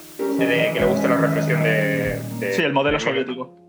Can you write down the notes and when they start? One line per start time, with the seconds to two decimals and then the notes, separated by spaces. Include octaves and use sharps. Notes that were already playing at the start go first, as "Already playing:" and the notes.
0.19 C#4 G4 A#4
0.38 E3 B4 D#5
0.58 E3 B4 D#5
0.77 G#3 C#5 E5
0.96 C#4 B4 D#5
1.15 D#3
1.27 E5
1.34 D#3 B4 D#5
1.54 G3
1.74 C#4
1.93 A#2
2.12 A#2
2.30 A#3